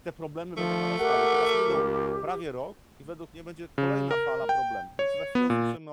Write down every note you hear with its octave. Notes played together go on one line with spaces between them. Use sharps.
F3 A3
G4 A#4 E5 F#5
C#2
C#3
A#4
G5
C#5
B3
A#2